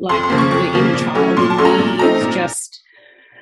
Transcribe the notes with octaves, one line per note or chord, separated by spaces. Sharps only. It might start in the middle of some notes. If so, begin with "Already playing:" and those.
F2 C6
C6
C#3 F3 A#3
C#6
F2 C#6
C#3 F3 A#3
A#2
F#3 A3 C#4
A#2 C6
A5
F#3 A3 C#4 C6
A#5
A#2
A3 C4 D#4 A#5
A#2